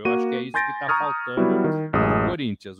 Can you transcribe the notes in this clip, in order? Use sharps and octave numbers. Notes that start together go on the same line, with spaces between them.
A#3 F#4 D#7
G#5 C6 G6 A6 A#6 D7
A#5 C#6 D#6 F6 G#6
F#3 G3 B3 E4 F#4
D#3
A1 F#2 G#3 D#6